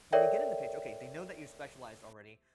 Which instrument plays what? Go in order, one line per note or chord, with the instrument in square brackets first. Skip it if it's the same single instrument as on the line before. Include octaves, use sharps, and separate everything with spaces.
[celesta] A4 A#4 C#5 D5 E5 G5